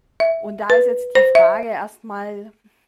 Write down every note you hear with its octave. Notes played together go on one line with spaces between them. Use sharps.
E5
B4
C5
E5